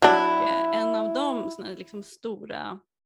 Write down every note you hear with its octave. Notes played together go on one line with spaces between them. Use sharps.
F#3 D4 E4